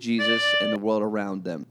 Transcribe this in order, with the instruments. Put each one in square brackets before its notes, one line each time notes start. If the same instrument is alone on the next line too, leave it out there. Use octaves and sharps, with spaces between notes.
[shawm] D5